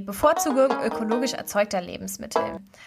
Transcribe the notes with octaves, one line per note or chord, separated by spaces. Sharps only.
E4
F#4
G#3 G#4
C#3 C#4
D#3 D#4
D#3 D#4
E3 E4